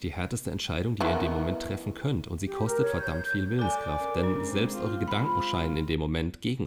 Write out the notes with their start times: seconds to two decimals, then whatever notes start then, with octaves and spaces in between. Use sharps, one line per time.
1.01 D#3 E3 B3
2.45 G4
2.65 A#4
2.82 C#5
2.99 G6
3.59 A4 D5 G#5
4.00 C#4 A#4
4.23 D4
4.43 G#3 C4
4.72 F4
5.08 F4 B5